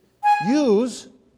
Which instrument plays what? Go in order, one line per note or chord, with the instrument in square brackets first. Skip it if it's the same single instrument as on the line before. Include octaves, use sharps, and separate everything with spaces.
[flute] G#5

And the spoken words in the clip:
use